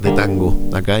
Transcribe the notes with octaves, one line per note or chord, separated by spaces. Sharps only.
D3 G3 A#3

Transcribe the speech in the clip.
de tango acá